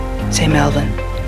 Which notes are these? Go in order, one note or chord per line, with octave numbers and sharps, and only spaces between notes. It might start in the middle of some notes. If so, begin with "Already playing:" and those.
G#2